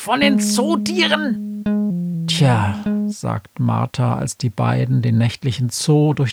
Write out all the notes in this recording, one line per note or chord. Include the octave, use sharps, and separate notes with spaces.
G#3
G#3
F3
E3
F3
G#3
G#3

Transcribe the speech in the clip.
von den Zootieren? Tja, sagt Martha, als die beiden den nächtlichen Zoo durch